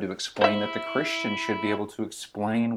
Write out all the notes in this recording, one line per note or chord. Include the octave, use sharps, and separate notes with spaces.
E4 C5 E5